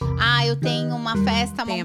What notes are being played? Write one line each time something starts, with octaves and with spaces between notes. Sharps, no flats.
B1 E2 C3 A#4 B5 D6
C#3
D#3 G4 D#5 F#6
E2 D#3 G3 A#4 C6 F#6